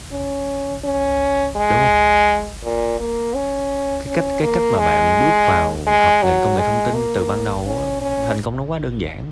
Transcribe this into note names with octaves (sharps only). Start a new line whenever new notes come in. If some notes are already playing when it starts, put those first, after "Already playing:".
C#4
C#4
G#3
A#2
A#3
C#4
C#4
A#3
G#3
G#3
F#3
G#3
A#3
C#4
C#4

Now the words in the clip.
Đúng không? Cái cách cái cách mà bạn bước vào học ngành công nghệ thông tin từ ban đầu thành công nó quá đơn giản.